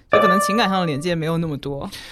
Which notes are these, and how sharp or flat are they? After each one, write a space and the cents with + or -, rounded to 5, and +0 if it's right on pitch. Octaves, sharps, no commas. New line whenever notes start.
D5 +0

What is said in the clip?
所以可能情感上的连接没有那么多。